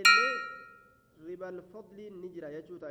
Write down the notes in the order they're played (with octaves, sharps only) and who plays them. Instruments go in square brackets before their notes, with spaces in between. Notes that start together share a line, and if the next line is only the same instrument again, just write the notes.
[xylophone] E6 F6 A#6 D7 D#7 F7